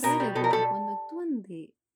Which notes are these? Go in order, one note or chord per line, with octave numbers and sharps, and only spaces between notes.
B2 A#4
G3
B2 A4
A#4
G3 A4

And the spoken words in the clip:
es raro porque cuando actúan de